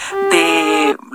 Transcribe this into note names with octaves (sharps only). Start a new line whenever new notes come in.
G4
G#4